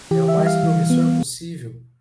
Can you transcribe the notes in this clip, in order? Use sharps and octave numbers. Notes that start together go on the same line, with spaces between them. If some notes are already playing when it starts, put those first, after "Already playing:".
E3 G4
E5
G3
F5
E3
B3